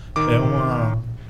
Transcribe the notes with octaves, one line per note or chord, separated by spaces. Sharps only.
D#3 D6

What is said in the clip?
É uma